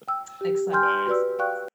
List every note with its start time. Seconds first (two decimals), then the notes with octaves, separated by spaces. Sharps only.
0.08 G5 E6
0.41 G4
0.72 G5 G#5 C6 F6 G6
1.07 F#4 B4 D5 E6
1.39 D5 F5 G5 C#6 F#6